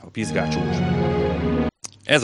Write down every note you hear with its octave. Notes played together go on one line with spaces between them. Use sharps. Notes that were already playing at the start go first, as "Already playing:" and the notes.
D#2 D#3 G#5
F#2 C#3 F3 F#5
D#2 C#3 F3 G#4
D#2 D#3 B3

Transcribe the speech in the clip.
a Pizgácsúcs. Ez